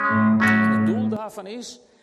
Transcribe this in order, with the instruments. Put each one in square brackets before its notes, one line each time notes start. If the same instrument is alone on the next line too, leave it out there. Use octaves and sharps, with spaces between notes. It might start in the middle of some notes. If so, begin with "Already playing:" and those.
Already playing: [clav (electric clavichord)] G#3 C#4
[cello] A2
[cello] A2 [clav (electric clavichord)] F#3 C#4 F#4